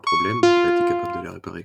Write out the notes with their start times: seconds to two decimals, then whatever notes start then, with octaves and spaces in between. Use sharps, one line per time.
0.07 C#6
0.43 F4